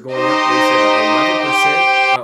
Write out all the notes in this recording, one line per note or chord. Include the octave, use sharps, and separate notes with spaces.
D#4 G4 C5 D#5
G4 C5 G5